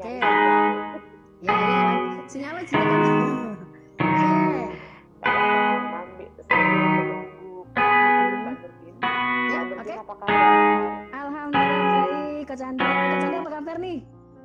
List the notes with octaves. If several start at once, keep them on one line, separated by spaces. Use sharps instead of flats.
G#3 D#4 G#4 B4
F#3 B3 G#4
D#3 G#3 B3 F#4
D#3 F#3 D#4
G#3 B3 G#4 B4
D#3 F#3 D#4 B4
B3 G#4 B4
B3 F#4 B4
G#3 D#4 G#4
F#3 C#4 G#4 B4
F#3 C#4 F#4 B4